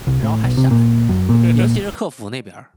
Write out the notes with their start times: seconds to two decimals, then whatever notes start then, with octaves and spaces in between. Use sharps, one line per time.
0.07 C2
0.23 A2
0.44 B1
0.57 C3
0.71 A#2
1.09 F#2
1.29 A#2